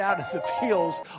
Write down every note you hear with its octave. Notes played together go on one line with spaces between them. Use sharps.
F5
C5
D#5
A#5
F5
D#5 G#5
C#5 A#5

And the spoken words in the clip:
out in the fields